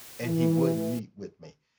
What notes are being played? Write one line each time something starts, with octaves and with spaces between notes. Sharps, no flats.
E3